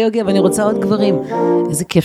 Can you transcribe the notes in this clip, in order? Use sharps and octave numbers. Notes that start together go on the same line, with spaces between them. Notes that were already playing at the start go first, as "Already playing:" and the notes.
D2 D3 G3 A#3 G4
D2 C3 G3 A#3
D2 C3 G3 C4 G4
F3 A#3 D4 F4 A#4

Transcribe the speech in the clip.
יוגב, אני רוצה עוד גברים. איזה כיף